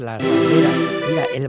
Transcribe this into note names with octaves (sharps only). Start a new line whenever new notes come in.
C3 E3 G3 E5
D5
B4